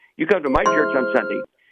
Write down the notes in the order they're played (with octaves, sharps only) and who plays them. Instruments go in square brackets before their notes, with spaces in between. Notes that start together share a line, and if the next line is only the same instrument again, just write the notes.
[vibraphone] C5
[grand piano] G#3 E4 [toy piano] C6 [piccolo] F6